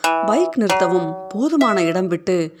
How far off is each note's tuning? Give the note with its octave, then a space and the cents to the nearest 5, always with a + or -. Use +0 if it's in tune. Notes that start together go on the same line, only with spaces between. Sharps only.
E3 -10
F#3 +35
E5 +5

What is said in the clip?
பைக் நிறுத்தவும் போதுமான இடம் விட்டு